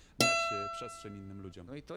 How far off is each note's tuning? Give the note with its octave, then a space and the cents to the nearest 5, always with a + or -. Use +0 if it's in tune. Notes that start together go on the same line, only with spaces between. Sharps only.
E5 +30